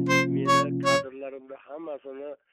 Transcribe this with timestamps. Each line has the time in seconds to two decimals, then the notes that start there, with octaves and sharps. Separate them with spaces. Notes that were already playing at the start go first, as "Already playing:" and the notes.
Already playing: C3 F3 A#3 C#4 F4
0.09 C5
0.48 C#5
0.86 C#5